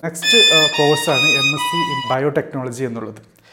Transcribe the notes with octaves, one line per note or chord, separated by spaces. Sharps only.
A6 D#7
A#5
D#6
B5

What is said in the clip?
നെക്സ്റ്റ് കോഴ്സാണ് M S C in biotechnology എന്നുള്ളത്.